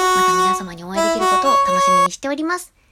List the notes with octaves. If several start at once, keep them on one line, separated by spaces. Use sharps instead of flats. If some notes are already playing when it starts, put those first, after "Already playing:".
Already playing: F#4
E4
F#4
C#5
C#5